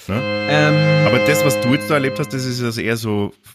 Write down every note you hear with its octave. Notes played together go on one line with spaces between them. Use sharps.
G#2 C5